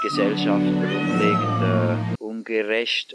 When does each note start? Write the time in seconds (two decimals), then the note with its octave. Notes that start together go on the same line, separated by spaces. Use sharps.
0.08 D3 F#3 B3 D4 F#4
1.01 A2 F3 A#3 D#4